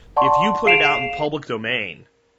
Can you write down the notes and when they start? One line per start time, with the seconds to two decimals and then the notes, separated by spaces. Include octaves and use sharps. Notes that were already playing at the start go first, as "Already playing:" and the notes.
0.16 D5 F#5 A5 C6 C#6
0.66 G#4 F5 C7 D7 E7 F7